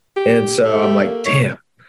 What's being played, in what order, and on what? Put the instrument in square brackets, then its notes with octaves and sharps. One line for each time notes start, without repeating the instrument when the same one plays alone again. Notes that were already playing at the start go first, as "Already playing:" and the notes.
[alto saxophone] G4
[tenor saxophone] A3
[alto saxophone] G4
A#3
[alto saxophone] D#4 [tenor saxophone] C#5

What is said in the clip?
And so I'm like, damn,